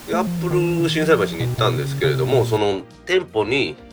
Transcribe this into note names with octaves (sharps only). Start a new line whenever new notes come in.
A3
F3
E3
D#3
E3
D3
D#3
E3
F3
B2
B2
C#3
C#3
C3
B2
A#2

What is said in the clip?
アップル心斎橋に行ったんですけれどもその店舗に